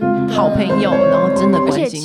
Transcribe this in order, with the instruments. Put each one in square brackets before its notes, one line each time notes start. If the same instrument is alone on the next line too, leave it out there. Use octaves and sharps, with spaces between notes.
[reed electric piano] C#3 G#3 C4 [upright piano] F4
[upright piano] D#5
[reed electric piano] C3 D#3 G#3 C4 [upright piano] C5
[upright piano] C#5
C6
[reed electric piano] G3 C4 G4 [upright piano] C6
[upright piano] C6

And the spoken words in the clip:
好朋友，然后真的关心你。